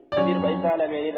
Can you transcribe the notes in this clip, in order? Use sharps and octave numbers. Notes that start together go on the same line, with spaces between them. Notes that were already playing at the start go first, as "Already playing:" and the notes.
D5
F#3 C#4 C#5
F2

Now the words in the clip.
شرب إسال